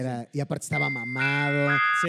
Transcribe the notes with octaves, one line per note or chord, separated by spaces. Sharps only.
C7
F6 F#6 A#6 D7 E7
D#6 F6 F#6 G#6 C7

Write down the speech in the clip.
era, y aparte estaba mamado. Sí.